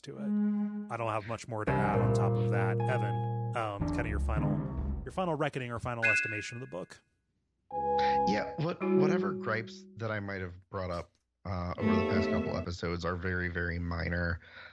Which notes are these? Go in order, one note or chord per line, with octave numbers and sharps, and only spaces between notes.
G#3
C2
A#2
G#5
F#1 E2 E3 D4
C#2
D3 E3 G#3 B3
C2
F#1 C#2
F#6 G#6 C7 D#7 E7
C#2 B4 G#5
G3 E4 F#4 C#5 G#5
D#2 A3 B3 E5